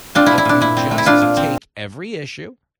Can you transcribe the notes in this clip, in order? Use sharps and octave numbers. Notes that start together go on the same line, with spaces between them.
C4 D4 F4
A3 E4
E4
A#2 D4
A#2 E4
C4
A3
E4
A#2 D4 F4
A#2
C4